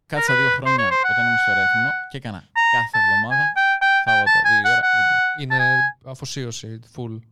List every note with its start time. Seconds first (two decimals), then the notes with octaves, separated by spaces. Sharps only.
0.17 A#4
0.28 B4
0.66 C5
0.78 C#5
0.90 C5
1.04 F#5
2.56 A#5
2.94 A5
3.31 G#5
3.56 G5
3.81 G5
4.07 G5
4.27 A5
4.45 G#5
4.65 F#5
4.83 F#5
5.51 A5
5.60 G#5